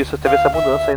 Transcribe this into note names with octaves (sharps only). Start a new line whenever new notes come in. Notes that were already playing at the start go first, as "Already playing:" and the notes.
F5
E5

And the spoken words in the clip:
isso. Teve essa mudança aí